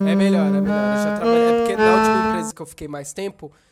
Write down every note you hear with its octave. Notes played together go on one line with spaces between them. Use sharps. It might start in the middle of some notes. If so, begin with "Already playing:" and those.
Already playing: G3
G#3
A#3
A3